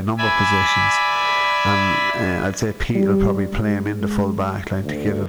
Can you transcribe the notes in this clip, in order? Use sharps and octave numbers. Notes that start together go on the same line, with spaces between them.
D5 E5 G#5 B5
G3
G#3
D2